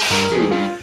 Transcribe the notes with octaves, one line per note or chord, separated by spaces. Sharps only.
G2 A#4
A#4
F2 G#4
G2 F4